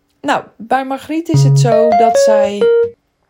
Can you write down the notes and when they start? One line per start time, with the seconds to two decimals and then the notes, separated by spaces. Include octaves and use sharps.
1.34 C#3
1.72 D#5
1.92 F5
2.15 C#5
2.61 A#4